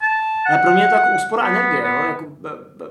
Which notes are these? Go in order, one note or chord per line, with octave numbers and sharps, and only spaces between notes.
A5
F#5
B3
B3